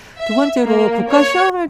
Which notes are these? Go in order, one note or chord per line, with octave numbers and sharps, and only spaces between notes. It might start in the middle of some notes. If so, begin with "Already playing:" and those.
E5
A#3
C#5